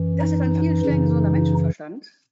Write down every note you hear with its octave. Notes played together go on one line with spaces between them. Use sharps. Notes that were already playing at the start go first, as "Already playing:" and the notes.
Already playing: F#2 E3
D#4
F#2 C#3 E3